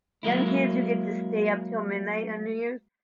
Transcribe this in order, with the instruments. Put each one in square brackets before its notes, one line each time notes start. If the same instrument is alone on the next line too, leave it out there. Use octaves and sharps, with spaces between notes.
[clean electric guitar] F#3 G#3 A#3 E4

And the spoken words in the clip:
young kids who get to stay up till midnight on New Year's,